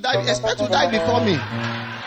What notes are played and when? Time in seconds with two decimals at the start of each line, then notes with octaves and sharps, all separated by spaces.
0.13 B2 G3
0.29 G#3
0.43 A3
0.58 A2 G#3
0.70 F#3
0.81 F3
0.92 E3
1.05 G#2
1.50 A#2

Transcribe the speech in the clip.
die. Expect to die before me.